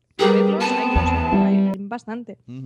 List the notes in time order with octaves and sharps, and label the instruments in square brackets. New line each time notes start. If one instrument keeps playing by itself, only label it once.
[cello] G3 [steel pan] G4 A#4 B4 [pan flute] G#4
[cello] B3 C4 [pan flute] A5
[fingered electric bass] E2
[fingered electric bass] G3 [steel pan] E4